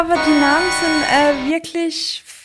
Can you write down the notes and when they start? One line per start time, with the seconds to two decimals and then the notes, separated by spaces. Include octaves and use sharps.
0.16 G3 D#4 F4 F#4 B4 C#6